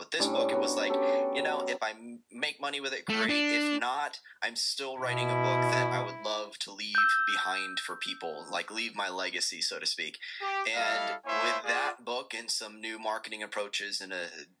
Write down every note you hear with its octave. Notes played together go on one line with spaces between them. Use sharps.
A2 G3 C#4 D4
B3 F#4 C#5 A#5
C#4 G4 A4
F#3
A3
D4
B2 E4
E6 G6
G4
G3 E4 A4 D#5 F5
A#3 E4 C5 C#5 E5 G#5
F4 G#4 D5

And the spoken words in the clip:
With this book, it was like, you know, if I m- make money with it, great. If not, I'm still writing a book that I would love to leave behind for people, like leave my legacy, so to speak. And with that book and some new marketing approaches and a